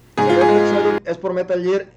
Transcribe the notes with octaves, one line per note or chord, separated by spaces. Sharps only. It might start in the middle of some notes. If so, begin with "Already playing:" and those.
G#2 G#4
F4
G#4
G#3